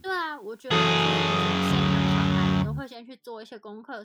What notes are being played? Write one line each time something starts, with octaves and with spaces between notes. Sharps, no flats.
F#2 E3 F#4 G#4 A4
D2